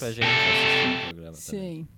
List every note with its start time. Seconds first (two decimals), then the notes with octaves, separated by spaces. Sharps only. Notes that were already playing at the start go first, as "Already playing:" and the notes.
0.22 C3 A4